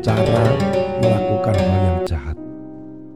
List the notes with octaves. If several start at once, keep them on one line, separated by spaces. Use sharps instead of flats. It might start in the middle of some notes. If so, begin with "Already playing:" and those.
E3
F#3
D3
B2
C#3
G3
F#3
F#3
G3
F#3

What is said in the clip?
cara melakukan hal yang jahat